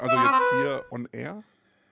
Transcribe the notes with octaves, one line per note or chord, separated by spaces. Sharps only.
E5
C4
C#4
C4
B4